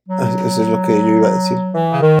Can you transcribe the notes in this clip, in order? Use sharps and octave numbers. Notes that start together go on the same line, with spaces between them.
F#3
E3
C#3
D#3